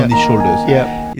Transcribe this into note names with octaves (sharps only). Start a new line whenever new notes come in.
D#3 A#3 D#4 A#5
G#5
F#5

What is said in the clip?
on his shoulders. Yeah.